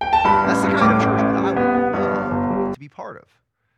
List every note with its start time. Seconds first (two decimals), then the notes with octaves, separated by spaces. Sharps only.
0.01 G5
0.13 A5
0.25 G2 B5
0.44 A1
0.63 G2
0.81 A2 D6
1.00 A1
1.19 A1
1.37 G3
1.56 B3
1.74 B3
1.94 G2
2.13 G1
2.31 G1
2.50 G3